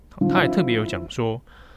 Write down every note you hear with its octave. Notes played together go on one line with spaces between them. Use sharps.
F3
E4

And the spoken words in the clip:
他也特别有讲说，